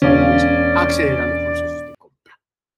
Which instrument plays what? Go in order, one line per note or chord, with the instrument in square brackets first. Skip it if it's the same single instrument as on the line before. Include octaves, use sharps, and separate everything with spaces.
[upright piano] E1 F5 [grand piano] C#4 [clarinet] D5